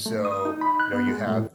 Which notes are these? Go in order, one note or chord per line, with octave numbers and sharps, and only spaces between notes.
A3
D#6
D#4
B5
F#6
B3
G#3
A2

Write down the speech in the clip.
so, you know, you have